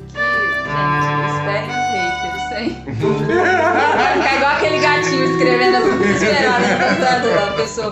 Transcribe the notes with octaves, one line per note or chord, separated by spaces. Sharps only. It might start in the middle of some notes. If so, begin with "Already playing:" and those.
D5
D3
F#5
G#3 A3
D#3 F#4
E3
D#1
G5
E5
D5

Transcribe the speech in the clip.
que, gente, esperem os haters, hein? Vai ficar igual aquele gatinho escrevendo esperando a pessoa